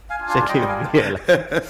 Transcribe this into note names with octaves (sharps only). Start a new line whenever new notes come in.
F5 G#5
D4 F4
F5 G#5
G3 D#5 G5
F5 G#5
D4 F4